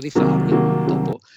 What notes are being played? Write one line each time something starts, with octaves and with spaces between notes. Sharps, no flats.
C2 C3 D#3 F#3 A#3
C2 C3 D#3 F#3 A#3
C2 C3 D#3 F#3 A#3